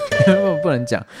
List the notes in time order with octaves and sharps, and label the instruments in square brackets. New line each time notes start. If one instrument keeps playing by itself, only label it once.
[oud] D5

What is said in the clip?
不不能讲，